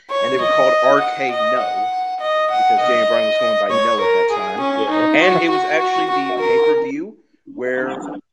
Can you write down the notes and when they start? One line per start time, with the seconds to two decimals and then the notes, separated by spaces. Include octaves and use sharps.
0.10 C#5
0.40 D#5
1.00 F#5
1.30 D#5
1.60 F#5
2.20 D#5
2.50 F#5
2.79 D#5
3.70 C#5
3.99 A#4
4.30 G#4
4.60 C#4
4.89 D#4
5.20 F#4
5.49 F#4
5.79 F#4
6.10 F#4
6.40 A#4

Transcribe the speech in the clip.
and they were called RK No because Daniel Bryan was going by No at that time. Yeah. And it was actually the pay per view where